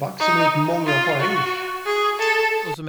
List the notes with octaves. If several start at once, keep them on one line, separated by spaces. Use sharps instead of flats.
D#4
F4
F#4
G#4
A4